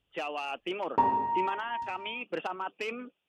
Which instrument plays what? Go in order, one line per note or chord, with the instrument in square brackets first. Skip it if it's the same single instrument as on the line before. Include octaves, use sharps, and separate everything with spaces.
[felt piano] A#5